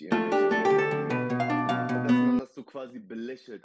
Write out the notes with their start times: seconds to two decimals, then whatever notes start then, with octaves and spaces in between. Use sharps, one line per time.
0.12 A3 F4
0.32 D4 G4
0.51 A3 A4
0.65 G4
0.70 D2
0.78 A4
0.91 D2
1.10 B2 B4
1.30 B2
1.40 F5
1.50 D4
1.69 B2 F5
1.89 B2
2.09 B3